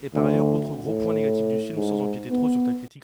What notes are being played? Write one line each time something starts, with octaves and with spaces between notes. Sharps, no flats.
D2
A2
G#2
B3